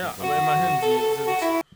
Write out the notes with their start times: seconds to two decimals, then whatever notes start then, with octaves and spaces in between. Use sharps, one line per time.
0.23 F#4
0.82 A4
0.97 A4
1.12 A4
1.27 F#4
1.42 E4